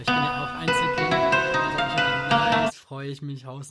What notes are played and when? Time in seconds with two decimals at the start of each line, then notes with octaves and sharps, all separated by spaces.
0.07 B3
0.68 B4
0.98 F#4
1.11 E4
1.32 C5
1.54 D#4
1.78 F5
1.98 B4
2.31 A#3
2.52 A3